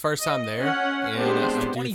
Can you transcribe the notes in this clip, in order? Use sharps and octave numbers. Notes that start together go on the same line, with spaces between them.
D#5
C#4 F#5
G#3 B3 C4 D4 G4 C5